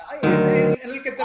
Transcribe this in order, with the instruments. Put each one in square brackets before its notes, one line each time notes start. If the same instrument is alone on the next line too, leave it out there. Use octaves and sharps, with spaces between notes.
[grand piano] D2 D3 F#3 [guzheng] D#3